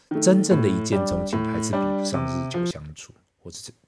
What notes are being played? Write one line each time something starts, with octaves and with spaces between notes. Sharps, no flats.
D#3 A3
A2
G3 D4
A2
G3 D4
C3
F3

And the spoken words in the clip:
真正的一见钟情还是比不上日久相处，或者是